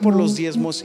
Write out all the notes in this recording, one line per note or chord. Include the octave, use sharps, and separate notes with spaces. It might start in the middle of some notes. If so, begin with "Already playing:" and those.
G#3
G3
G#3
A#3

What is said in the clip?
por los diezmos